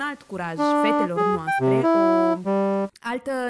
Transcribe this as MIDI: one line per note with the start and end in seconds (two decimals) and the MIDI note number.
0.58 1.04 62
1.16 1.35 68
1.47 1.58 79
1.60 1.81 48
1.83 2.33 64
2.46 2.84 55